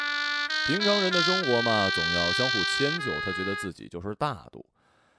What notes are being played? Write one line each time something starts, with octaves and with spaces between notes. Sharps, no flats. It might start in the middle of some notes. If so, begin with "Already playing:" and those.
Already playing: D4
D#4
E4
F4
G4
G#4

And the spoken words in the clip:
平常人的生活嘛，总要相互迁就。他觉得自己就是大度，